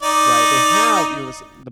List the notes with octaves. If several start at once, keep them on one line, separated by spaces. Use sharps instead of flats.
D#4 D5